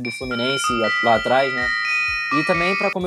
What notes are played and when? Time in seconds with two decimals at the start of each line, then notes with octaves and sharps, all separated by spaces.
0.05 D7
0.31 F6
0.50 D7
0.64 D#6
0.84 B6
1.07 G7
1.39 D7
1.58 A#6
1.85 D#7
2.31 D6
2.54 C#7